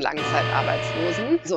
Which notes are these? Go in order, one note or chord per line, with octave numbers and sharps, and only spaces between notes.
B1 A#2 D3 D4 D#5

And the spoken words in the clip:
Langzeitarbeitslosen. So,